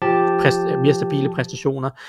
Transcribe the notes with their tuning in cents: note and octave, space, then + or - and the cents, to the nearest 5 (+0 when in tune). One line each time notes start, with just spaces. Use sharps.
F3 +0 G4 +0 A5 +0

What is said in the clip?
præst, mere stabile præstationer.